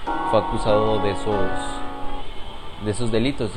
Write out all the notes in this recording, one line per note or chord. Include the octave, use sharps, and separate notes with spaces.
D#3 E3 F#3 C#4
C#3 C#4 A4
C#4 G#5
B3 C#4 D5 A5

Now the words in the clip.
fue acusado de esos de esos delitos.